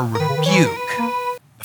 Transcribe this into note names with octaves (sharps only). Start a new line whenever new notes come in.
A#4
D#3 B4
C#3
D#3
E3 C#5
B4
A#4
B4
A#3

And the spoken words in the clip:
rebuke. The